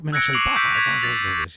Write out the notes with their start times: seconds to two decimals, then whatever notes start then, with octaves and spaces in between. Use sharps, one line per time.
0.12 E6 F#6 G#6 A#6 C#7 D7
0.33 C#6 D6 C7 D7 F7 F#7
0.54 C#6 E6 G6 B6 D7
0.74 C#6 G#6 B6 F7
1.02 A6 F7